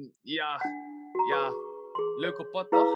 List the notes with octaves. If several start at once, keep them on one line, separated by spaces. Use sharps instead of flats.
D4 F#5
F#4 A#5
G#4 B4 C#6
G#4 C6
C#5
E4 G#4 B4 F5 A#5 E6